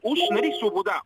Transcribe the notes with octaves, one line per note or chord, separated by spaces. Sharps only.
F4
F5
G#4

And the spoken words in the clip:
Уж, нали, свобода.